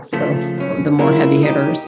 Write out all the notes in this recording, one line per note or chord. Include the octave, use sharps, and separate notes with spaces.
C#3 F3 A3
F#2 C#4
G#3 A#3 C4 E4 F4
D#4 G4